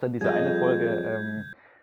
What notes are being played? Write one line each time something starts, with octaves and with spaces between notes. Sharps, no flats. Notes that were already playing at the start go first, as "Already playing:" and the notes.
F2 G3 G#4 D#5 G6 G#6